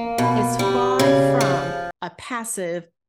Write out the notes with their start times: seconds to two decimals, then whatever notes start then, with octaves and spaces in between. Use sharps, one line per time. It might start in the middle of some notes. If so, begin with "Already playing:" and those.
Already playing: A#3
0.18 B2
0.59 G3
0.99 C#3
1.41 F3